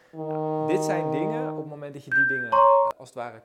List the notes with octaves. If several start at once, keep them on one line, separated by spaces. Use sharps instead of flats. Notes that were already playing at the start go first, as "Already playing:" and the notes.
D#3
G6
C#5 A#5 C6 C#6